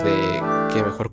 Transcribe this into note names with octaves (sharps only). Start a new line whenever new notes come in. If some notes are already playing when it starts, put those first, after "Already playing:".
Already playing: E3 E4 B4 E5
A3 D4 G4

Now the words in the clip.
de que mejor